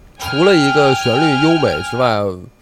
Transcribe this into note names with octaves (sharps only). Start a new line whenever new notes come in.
G5 G#5 F6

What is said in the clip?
除了一个旋律优美之外，